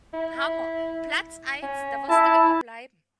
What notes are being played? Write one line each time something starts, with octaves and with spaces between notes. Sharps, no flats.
E4
C#4
E4 A5